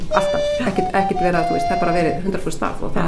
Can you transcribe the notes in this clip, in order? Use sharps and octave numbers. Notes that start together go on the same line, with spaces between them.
D#5
D5
F#5
G5
F#5
F5